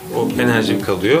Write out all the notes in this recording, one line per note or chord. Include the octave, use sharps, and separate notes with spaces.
F1
B1
D2
G2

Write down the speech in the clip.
O enerji kalıyor.